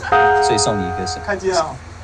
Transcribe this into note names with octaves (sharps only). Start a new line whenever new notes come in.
G#4 F5 F#5 A#5 D#6 G6